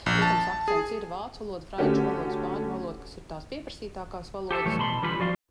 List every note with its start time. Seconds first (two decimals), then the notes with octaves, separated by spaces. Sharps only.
0.06 A#1
0.22 A5
0.68 G#4
1.78 D3 A3 C#4 F#4 G4
4.51 G4 A4 C5 E5
4.65 D2 A2 E3 G3 A3 C#5
4.78 B2 A5 B5 C6
5.02 D3 E3 G3 F4 B5
5.18 E2 F3 F#4 D5 F5 C6